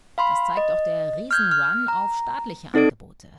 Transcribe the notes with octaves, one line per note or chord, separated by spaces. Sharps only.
F5 B5 C6
D#5
F6 G6 G#6
F6
A#5
C4 D#4 A4 D5 D7